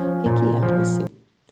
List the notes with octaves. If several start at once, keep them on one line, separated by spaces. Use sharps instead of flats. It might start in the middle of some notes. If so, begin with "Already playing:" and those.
Already playing: F3 C#4
A#2
F3